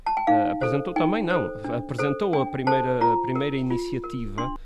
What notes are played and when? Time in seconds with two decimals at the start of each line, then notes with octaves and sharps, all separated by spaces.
0.06 A5
0.17 G5
0.27 D#4 F5
0.61 A4 C5
0.96 D#4 G5
1.30 A4 C5
1.64 D4
1.98 A4 C5
2.33 D4 G5
2.67 A4 C5 A5
3.01 F4 A#5
3.35 A#4
3.70 F4
4.04 A#4
4.38 D4 C6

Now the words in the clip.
Uh, apresentou também, não, apresentou a primeira, a primeira iniciativa